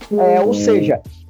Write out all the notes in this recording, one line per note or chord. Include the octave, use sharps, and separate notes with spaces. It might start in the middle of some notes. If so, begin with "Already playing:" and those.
G#3
G#2